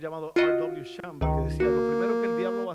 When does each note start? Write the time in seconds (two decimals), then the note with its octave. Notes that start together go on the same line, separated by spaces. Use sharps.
0.36 F4 F#4 D#5
1.21 C#2 D#3
1.60 A#3 F#4